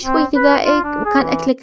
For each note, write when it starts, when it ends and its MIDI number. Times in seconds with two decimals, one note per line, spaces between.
0.05 0.25 60
0.36 0.54 71
0.63 0.80 65
0.83 1.02 62
1.05 1.19 68
1.21 1.44 52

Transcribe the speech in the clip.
شوي غذائك وكان أكلك